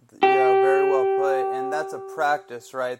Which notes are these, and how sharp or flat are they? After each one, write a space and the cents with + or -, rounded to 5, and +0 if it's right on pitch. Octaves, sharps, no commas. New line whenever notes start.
G4 -20